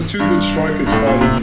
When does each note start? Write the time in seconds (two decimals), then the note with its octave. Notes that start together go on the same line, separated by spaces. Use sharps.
0.19 G2
0.86 G2
0.92 A2
1.07 A#2
1.21 C3